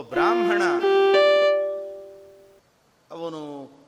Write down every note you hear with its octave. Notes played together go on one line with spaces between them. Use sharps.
F4
G4
D5